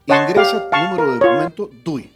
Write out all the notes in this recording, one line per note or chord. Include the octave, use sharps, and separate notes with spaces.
C#5 D#5 F#5 A5 C6 C#6
G4 F5
F5 A5 C#6
A#4
F4 C#5